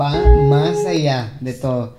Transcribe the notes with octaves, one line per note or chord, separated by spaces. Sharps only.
G#4